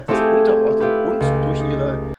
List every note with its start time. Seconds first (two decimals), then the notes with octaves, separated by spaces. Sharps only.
0.08 A3 C4 E4 F4 G4 G#4
0.80 E4 F4 G4 B4
1.20 C#2
1.60 D#4